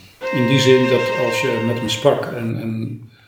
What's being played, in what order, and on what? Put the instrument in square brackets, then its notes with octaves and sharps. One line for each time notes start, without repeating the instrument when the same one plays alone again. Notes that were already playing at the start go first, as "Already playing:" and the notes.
[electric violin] C5 A#5